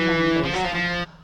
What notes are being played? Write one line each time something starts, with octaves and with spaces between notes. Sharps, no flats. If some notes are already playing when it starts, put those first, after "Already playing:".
Already playing: E3
F3
F#3
F3
F3